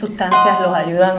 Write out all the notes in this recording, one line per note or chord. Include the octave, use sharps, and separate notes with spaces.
D#5 F#5 C6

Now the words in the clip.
sustancias los ayudan